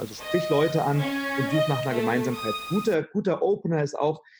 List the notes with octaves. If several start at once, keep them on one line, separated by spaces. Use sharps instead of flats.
D#5
C#4
D#5
A3
D#6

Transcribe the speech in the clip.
Also sprich Leute an und such nach einer Gemeinsamkeit. Guter, guter Opener ist auch,